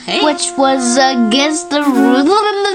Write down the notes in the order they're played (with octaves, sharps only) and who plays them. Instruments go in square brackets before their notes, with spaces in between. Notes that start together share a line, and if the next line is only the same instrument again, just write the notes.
[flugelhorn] F4
F4
[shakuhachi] D4
[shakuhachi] C#4 [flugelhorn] F#4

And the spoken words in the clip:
Hey. Which was against the rules.